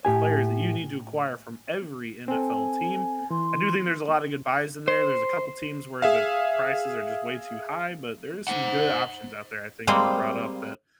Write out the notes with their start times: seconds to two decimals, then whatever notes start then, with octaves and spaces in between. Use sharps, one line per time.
0.05 A2 G4 G#5
2.28 C4 A4 G#5
3.31 E3 C6
4.88 C5
6.02 G#4 E5 F5
8.48 C5 F#5
9.87 G3 G#3 A#3 C4